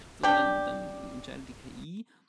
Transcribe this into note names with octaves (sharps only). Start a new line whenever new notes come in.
D4 G4